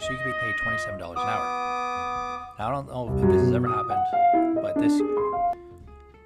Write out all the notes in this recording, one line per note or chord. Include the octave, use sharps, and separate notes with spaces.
D#5
B3 D6 D#6
C2
F#2
B2
D#6
F#5
F5
E4
D#5
D4
G#4
C6
F5